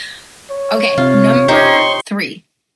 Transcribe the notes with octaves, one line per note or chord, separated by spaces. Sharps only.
C#5
C3 F4
D#4 G4 C5 C6 C#6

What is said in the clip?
okay, number three.